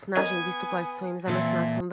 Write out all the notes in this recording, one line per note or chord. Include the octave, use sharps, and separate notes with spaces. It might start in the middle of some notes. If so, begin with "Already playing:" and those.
B3 C#4 D#4 A#4 G#5
A#2 E3 C4 A4 G#5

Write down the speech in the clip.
snažím vystupovať k svojim zamestnancom